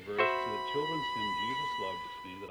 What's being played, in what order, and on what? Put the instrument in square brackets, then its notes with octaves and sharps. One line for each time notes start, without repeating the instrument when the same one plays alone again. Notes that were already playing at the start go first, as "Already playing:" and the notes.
[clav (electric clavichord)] F#4 C5 E5 [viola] B5